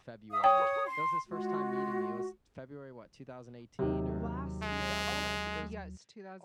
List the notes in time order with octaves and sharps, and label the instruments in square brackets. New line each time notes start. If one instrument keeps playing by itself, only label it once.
[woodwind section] E5 F5 D#6
[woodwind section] C#5 D#6 [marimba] G5
[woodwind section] C6
G#3 F4 F#4
[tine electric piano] D#2 F#3 [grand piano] C3 D#3
[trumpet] G#3